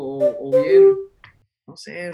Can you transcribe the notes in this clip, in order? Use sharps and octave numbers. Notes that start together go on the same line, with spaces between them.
D5
C5
G4